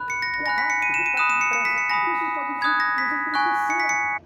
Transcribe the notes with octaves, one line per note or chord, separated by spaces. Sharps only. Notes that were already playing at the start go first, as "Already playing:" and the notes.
Already playing: B5 F#6
C#7
A#6
A#6
G#5 B5 F#6 A#6
B6
C#7
D#7
E7
D#7
B5 D#6 F#6 E7
E7
C#7
C#7
B6
C#7
G#5 B5 D#6 A#6
B5 D#6 F#6 G#6
A#6
B6
G#5 C#6 F#6
C#7
B6
C#7